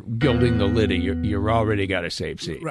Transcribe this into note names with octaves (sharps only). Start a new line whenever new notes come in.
E2 B3 F#6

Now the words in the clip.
gilding the liddy you're, you're already got a safe seat.